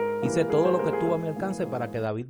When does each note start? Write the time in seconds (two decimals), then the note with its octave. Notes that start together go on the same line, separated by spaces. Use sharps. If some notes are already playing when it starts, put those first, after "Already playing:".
Already playing: G#2 A#4
0.22 E3 G3 A#3
0.50 G#2 G#4
0.65 C5
0.78 E3 G3 A#3 A#4
0.93 G#4
1.07 G#2 G#4
1.36 E3 A#3
1.64 G#2